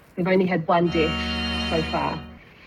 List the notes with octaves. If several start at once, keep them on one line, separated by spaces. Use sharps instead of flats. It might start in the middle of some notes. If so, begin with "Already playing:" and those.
D#2 F#3 D#5 F6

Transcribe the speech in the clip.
We've only had one death so far